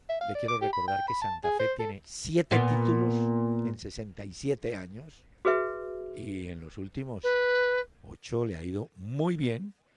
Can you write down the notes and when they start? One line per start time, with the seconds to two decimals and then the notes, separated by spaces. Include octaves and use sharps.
0.09 E5
0.21 F5
0.35 D5
0.48 D6
0.62 G4
0.73 B5
0.88 G5
1.08 B5
1.22 A5
1.44 G#4
1.60 C5
1.80 A4
2.51 A#2 B3
5.45 F#4 G#4 B4 E5
7.24 B4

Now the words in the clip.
Le quiero recordar que Santa Fe tiene siete títulos en 67 años y en los últimos ocho le ha ido muy bien,